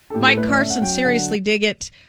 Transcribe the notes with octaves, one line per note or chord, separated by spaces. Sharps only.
A4
A2 G4
A4
A3 B4
D5
C#4 E5
F#5
F#3 G5
G5
D3 F#5